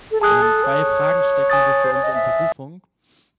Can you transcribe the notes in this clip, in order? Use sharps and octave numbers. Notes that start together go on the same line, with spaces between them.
A4
G#4 A5 D#6 F#6
A4
C#5
G#5 D#6 A6
C5
C#5
D#5
E5